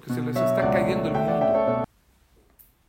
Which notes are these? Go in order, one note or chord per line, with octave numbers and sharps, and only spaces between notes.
B2
F#3 C#5 E5
C#2 D5 F#5
A3
A3 E5 G5
D5 F#5
C#4 E5 G5
A4 C#5
B2 A4 C#5